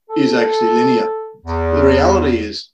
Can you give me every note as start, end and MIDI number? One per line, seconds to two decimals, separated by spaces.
0.09 1.35 69
1.46 2.50 40